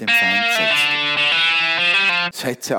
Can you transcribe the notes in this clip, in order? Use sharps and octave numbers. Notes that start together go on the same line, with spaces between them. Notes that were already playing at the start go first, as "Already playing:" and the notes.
A#3
A3
D3
D3
E3
F3
G3
F3